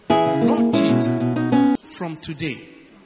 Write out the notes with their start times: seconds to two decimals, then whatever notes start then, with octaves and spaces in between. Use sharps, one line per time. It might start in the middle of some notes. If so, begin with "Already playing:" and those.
0.10 E3 E4 G#4
0.26 C#3
0.41 A#3
0.57 A#3
0.73 G#3 C#4 E4
0.89 B2
1.05 B2
1.20 B2
1.36 B2 D#4
1.52 B3 C#4